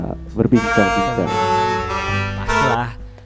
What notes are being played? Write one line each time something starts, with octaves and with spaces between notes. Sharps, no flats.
A#3
F#3 A4
G3
A3 A#4 B4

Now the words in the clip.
Kita berbincang-bincang berbincang lagi dong, pastilah.